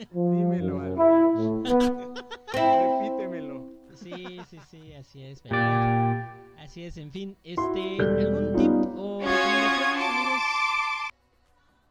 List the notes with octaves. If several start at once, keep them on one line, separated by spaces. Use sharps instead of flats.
F3
F#2
E4
A2
B3
C4 E4
A#2 G4 D5
E4 F#4 C6
E1 G3 A4 G6
G3 B3 C#4 D#4 F4
C#4 F4 F#4 C#6 D#6 G#6
A5 C6 D6